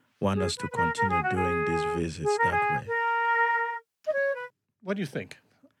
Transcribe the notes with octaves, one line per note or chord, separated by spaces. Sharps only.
G#4
B4
B4
A#4
A#4
G#4
F#4
G#4
G#4
A#4
G#4
A#4
D#5
C#5
B4